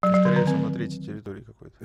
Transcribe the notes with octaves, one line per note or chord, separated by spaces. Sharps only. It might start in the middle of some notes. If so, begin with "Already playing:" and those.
F#3
F#3
D3
D#3
C4